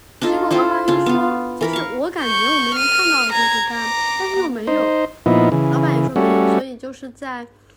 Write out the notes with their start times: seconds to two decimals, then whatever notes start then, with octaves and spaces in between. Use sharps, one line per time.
0.21 D4 D#4 F4 A4
0.51 E4 F4 A4 C5
0.88 C#3 D4 F4
1.06 B3 F5
1.61 E3 A#4 B5
1.73 F5 C#6
2.21 C#6 G6
2.75 F6 D#7
3.33 A#5 G#6
3.68 A#5 D6
4.67 D#4 C5
5.26 A#2 F3 B3 D#4 E4
5.52 C#3 E3
6.16 G3 A3 C#4 F#4